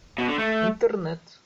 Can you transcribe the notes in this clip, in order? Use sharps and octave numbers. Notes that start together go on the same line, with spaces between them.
B2
D3
A3